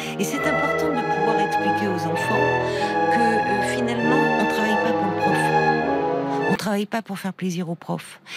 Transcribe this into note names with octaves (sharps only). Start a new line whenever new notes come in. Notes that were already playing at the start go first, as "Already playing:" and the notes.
Already playing: D#2 D#3
E2 D#3 E5
E2 D#3 G#5
G#2 E3
E2 B2 A5
G#2 E3 G#5
E2 B2
D#2 D#3 A5
G#2 E3
D#2 D#3 G#5
A5
G#5
F#2 C#3 E3
D#3 A5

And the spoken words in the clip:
Et c'est important de pouvoir expliquer aux enfants que finalement, on travaille pas pour le prof. On travaille pas pour faire plaisir aux profs.